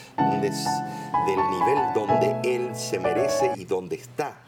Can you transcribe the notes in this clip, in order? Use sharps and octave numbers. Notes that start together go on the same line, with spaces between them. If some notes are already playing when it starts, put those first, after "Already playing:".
C#3 E3 G#3 F#5 A5
F#5 A5
G#5 B5
A5 C#6
G#5 B5
F#5 A5
B2 A3 E5 G#5
D5 F#5
C#5 E5
C#5
G#5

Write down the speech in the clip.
del nivel donde Él se merece y donde está.